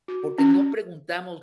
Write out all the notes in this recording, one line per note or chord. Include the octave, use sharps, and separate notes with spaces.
F#4
C#4